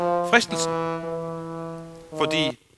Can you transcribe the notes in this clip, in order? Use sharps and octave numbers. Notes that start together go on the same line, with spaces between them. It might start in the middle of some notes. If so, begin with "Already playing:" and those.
Already playing: F3
E3
E3
D#3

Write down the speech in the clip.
fristelsen. Fordi